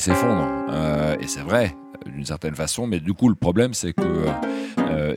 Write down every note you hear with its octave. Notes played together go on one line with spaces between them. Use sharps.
C#4 G4 C5
G3 F#4
A#3 C4 D#4 F5 G5 A#5
A3 C#4 A#4 C5
F3 G#3 A#3 B3 C#4 D#4